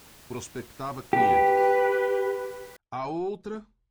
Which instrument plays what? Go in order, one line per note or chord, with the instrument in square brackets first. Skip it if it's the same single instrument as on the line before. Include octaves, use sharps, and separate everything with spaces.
[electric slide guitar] G4 [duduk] B4